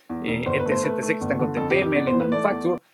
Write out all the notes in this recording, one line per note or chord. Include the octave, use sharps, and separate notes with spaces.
E2
E1
G1 C5
B4
A3
C5
A3 B4
A3
G1
D3
F2 A4
G4
F2
G4
E2 D5
C5
E3
B4
A3 D5
E2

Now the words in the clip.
eh, etc, etc, que están con TPM, en Manufacture.